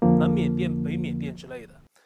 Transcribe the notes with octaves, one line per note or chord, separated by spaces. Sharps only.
F2 D3 F3 A#3